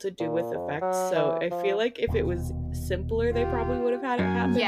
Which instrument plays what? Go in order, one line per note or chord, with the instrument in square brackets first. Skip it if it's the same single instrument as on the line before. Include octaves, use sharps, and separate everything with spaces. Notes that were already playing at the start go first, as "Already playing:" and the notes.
[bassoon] A#2
F2
F#3
E3
F3
[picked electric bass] D#1 D#2 B2
[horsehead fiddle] F4 G4
[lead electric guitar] F#2 [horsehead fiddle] G#5